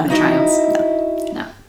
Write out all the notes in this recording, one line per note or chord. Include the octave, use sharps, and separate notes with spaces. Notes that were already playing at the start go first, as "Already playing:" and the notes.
D#4 E4 F#4 D#5 E5